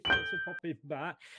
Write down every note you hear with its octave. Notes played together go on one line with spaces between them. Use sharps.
G6 D7 F#7 G7